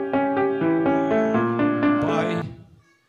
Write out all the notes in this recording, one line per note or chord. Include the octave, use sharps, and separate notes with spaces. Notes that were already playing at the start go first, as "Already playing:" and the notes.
Already playing: C#4 G4
C#4
G4
E3
C#4
A3
A#2
D4
D4
A3